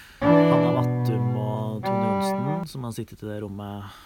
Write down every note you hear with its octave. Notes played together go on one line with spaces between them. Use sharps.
E3 D4
B2
G3